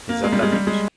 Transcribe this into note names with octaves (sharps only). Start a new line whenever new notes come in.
A#3
G#3
G3
G#3
G3
G#3